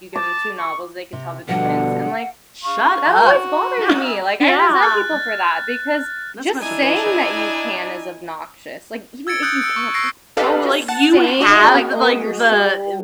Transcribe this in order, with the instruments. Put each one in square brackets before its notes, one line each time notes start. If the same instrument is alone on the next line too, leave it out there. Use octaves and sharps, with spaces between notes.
[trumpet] A5 [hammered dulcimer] D6
[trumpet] C#6
[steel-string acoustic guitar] C3
[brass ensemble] B2 D3 [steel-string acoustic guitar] F3 G3 D4 [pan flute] F#5
[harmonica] F5 C#6
F#4
[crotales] F6 F#6 A6
[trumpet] D4 [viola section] E4 D#5 A#5 [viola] G#5
[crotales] E6 G#6 A6 C#7 D7
D#6 F#6 G6 A6 C#7 D7
E6 C#7 D7
C#6
C#6 E6 A#6 C7 D7
[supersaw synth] G4 A4 B4 D#5 F5
F#5 A5 A6
F#4 G#4 D#5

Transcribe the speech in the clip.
you give them two novels, they can tell the difference. And, like, Shut up. that up. always bothers me. Like, I Yeah. resent people for that because That's just saying bullshit. that you can is obnoxious. Like, even if you can't, like, oh, just like you saying, have like, oh, like, oh, you're the so-